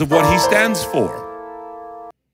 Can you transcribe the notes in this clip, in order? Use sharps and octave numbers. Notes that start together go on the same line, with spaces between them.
A#3 E4 A4 D5
C5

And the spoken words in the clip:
of what he stands for.